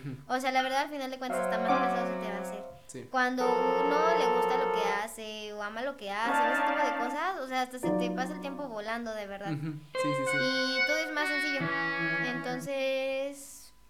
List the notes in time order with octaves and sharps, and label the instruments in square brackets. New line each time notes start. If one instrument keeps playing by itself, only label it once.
[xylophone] F#6 G7
[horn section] F#3 [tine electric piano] C5 E5 F5
[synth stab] C4 C#4 D6 [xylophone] F#5
[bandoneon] F3 F#3 A4 A#4
[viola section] C#4 D#4 D5 F5 A5
[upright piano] E3 F#3 D#4 F4 D5
[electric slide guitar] C5
[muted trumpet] F#5
F#4
[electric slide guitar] E3 [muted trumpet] C#4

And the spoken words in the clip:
O sea, la verdad, al final de cuentas, hasta más pesado se te va a hacer. Sí. Cuando uno le gusta lo que hace o ama lo que hace o ese tipo de cosas, o sea, hasta se te pasa el tiempo volando, de verdad. Sí, sí, sí. Y todo es más sencillo. Entonces,